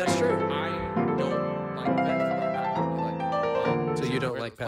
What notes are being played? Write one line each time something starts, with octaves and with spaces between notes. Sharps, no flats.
G2 E3 G3 C4 F4
A4
A4
F2 D3 G3 A#3 F4
A4
C5
D5
C3 E3 G3 C4 F5
F5
E5
E5
F5
E5
G5
A5
E2 E3 A3 C4 A#5
A5
G5
D5
A#4
C5
E2 D3 F3 A#3 A#4
A4